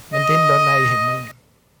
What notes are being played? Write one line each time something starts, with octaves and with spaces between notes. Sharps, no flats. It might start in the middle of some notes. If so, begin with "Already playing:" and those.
D#5